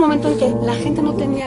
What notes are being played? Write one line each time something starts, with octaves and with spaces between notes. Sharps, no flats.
A#2
A3
A#2
A#2
C2
A#2
G3